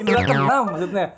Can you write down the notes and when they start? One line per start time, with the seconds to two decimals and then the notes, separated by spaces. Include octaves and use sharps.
0.07 G3
0.17 F#2
0.27 C#3